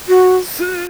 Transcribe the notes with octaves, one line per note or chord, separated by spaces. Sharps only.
F#4